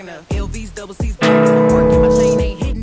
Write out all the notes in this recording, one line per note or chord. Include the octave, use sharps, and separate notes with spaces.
B1 D#3 A3 B4